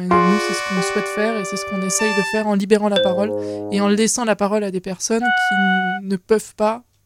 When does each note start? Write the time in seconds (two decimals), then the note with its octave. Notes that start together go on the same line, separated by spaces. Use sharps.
0.11 F4 F#4 G#4 D5 C6
0.77 G4
2.00 A5
2.96 G#2 C5
5.21 F#5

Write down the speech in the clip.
Et nous, c'est ce qu'on souhaite faire et c'est ce qu'on essaye de faire en libérant la parole et en laissant la parole à des personnes qui ne peuvent pas,